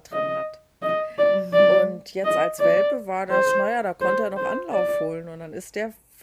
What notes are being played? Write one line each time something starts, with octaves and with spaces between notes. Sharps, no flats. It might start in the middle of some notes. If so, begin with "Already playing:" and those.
D#5
D#5
D5
D5
D#5
D5
C5
C5
C5
D5